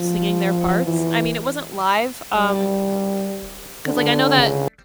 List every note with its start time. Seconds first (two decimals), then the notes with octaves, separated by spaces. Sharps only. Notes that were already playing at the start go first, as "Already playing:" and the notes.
Already playing: F3
0.85 E3
2.35 G3
3.86 D3
4.35 C#3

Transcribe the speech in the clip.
singing their parts. I mean, it wasn't live, um, because like I know that